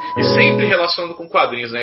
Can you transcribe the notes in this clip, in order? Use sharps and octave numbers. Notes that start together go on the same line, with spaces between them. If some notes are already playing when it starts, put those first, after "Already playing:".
Already playing: B5
B2 G#3 C#4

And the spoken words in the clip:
e sempre relacionando com quadrinhos, né?